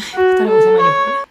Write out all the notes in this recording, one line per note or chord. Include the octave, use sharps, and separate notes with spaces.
F#4
A4
C#5